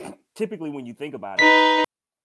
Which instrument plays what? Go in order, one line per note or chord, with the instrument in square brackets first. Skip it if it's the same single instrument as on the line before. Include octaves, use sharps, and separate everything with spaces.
[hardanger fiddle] D#4 B4 [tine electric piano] B6